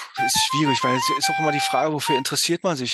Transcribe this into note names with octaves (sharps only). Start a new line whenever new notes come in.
G5
A5
C6
A#5
C6
A#5
C6
G5
A#5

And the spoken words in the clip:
ist schwierig, weil es ist auch immer die Frage, wofür interessiert man sich?